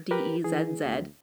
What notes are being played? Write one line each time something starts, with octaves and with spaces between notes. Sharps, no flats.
G4 A#4 B4
E3 G#4
D2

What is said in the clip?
D E Z Z,